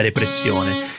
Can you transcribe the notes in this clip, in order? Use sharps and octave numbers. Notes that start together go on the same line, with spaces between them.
C#4 C#5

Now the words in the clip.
repressione.